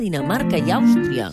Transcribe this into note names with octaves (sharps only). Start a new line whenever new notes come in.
C3 D4
F3 A3 C4
A#2 D4
G3 A#3
D3 F4